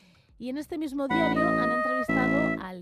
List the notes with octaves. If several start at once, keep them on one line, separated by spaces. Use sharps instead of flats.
A1 F#5 B5
D#5
A1 E5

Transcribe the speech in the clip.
Y en este mismo diario han entrevistado al